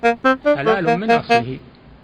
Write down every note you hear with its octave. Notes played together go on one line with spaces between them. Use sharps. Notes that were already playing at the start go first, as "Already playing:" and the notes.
A#3
C4
D4
A3
A#3
A#3
A#3